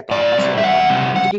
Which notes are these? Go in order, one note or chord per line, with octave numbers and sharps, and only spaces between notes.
A2 D5
G3 C4
E5
E2 F#5
C3 G3 C4
F#5